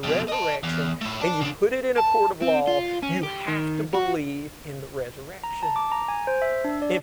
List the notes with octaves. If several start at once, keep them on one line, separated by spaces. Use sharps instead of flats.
F2 B2
D#5 A5
E2
A3 E4
D5 A5
C#3 D4
A5
C4
F4
C#4
G4
D#3
F#4
A#5
A5
D6
A#5
G#5
C5
E5
D4
D5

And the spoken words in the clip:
resurrection and you put it in a court of law, you have to believe in the resurrection. In